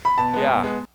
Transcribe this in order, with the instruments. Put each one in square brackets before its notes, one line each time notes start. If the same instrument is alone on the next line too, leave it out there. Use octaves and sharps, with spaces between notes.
[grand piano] B5
[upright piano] B2 [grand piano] A5
[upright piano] G#3 B3
B2
G#3 B3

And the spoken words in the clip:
yeah,